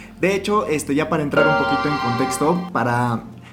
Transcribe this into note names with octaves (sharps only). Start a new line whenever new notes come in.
A#3 G4 C#5 C6 F6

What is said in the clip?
De hecho, este, ya para entrar un poquito en contexto, para